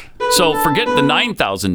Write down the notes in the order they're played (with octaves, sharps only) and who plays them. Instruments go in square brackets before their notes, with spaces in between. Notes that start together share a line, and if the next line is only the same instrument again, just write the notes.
[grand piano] A4 [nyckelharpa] B4
[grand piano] D4
[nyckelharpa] A4
[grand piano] B3 [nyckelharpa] B4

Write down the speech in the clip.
So forget the 9,000